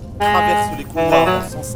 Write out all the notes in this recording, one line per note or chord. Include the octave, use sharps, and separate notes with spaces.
G#3
E3
E3
F#3